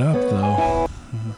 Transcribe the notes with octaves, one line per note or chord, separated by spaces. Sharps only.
B3 C#5
G#5
E4 G#5